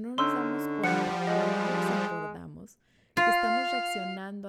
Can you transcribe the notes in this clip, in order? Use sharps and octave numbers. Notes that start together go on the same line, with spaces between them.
D3 C#4 D#4 C6 E6 F6
F3 G3 F#5 C#7
G#3 D#5
F4 F5